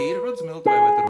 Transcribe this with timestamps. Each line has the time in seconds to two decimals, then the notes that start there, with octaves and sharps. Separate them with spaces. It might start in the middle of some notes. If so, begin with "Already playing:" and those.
Already playing: B4
0.66 G#4